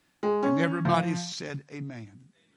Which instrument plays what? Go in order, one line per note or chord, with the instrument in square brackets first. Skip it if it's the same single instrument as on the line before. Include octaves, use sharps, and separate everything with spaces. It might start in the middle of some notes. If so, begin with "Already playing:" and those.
[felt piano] G#3
C#4
F3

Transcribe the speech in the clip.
And everybody said, Amen.